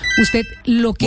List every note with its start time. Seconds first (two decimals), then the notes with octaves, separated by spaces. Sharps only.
0.04 B6
0.10 G6
0.17 E7